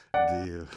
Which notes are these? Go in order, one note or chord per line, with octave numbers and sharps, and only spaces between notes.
D5 F#5